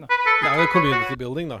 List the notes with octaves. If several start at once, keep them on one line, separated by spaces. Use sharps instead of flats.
B4
A4
G#4
B4
C#5
F#4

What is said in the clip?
da. Det er jo community building, da.